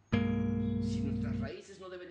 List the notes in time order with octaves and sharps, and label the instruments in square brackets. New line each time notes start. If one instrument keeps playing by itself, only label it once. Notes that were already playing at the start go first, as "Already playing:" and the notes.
[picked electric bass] B1 G2 G#3 A#3